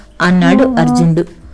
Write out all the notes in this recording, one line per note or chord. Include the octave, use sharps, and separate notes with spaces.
C4
A#3
B3